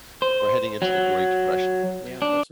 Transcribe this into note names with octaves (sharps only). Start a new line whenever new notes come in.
C5
F#3
D4